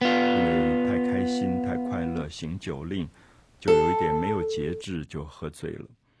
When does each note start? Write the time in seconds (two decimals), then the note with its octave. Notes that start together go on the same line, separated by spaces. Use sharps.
0.01 B3 F4
3.68 A4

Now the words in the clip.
因为太开心、太快乐，行酒令。就有一点没有节制，就喝醉了。